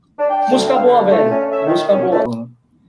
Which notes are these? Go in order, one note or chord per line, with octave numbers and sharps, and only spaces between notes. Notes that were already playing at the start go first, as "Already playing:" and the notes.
D4
G5
D2
F5
D3
A3
C#4
E5
D#3
C#4
A3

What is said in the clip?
Música boa, velho. Música boa.